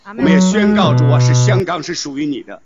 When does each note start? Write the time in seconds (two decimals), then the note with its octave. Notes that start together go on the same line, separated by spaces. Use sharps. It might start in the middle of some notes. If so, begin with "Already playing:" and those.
0.21 F#3
0.54 G#3
0.86 B2